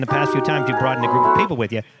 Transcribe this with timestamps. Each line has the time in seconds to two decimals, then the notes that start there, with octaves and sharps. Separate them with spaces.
0.08 D#4 F#4 G4
0.54 F5
0.72 A#4 G#5
1.00 F#3 B3 B5 C6
1.23 A3 E4 B4 F#5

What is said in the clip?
The past few times you've brought in a group of people with you.